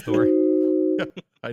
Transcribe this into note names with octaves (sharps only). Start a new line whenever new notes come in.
D#4 F#4 C5